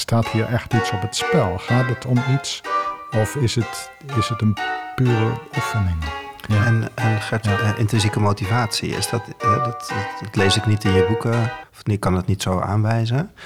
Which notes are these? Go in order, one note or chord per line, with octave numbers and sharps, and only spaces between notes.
E4 G#4 C#5
C#4 F#4 A#4
A#3 D4 F#4 A#4
C#4 E4 G4 C5
G#4 C5 F5 A5
D#4 G4 B4 D5
D#4 G4 B4
G4 C5 F5
F4 A4 D5
D#4 F#4 A4
A3 D4 G4 A#4
F#4 A4 C#5 F5
C#4 E4 G#4
G4 C5 D#5
D4 G4 B4 D#5
G4 A#4 D#5 G5
B3 D#4 G#4
F4 A#4 C#5
G#4 B4 E5 G5
D4 F#4 A#4 D5
C4 D#4 G4 B4
E4 A4 C#5 F#5
A#3 D#4 F#4 A#4
D#4 G4 B4 D#5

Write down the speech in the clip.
staat hier echt iets op het spel? Gaat het om iets of is het, is het een pure oefening? Ja. En, en Gert, Ja. eh, intrinsieke motivatie, is dat, eh, dat, dat, dat lees ik niet in je boeken, of ik kan het niet zo aanwijzen.